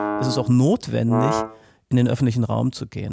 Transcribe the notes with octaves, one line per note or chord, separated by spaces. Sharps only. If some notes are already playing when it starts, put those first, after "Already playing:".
Already playing: G#2
A2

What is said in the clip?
es ist auch notwendig, in den öffentlichen Raum zu gehen.